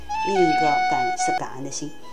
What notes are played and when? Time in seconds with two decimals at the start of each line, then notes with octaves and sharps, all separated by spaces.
0.09 G#5
0.14 A5
0.35 F#5
1.18 F#5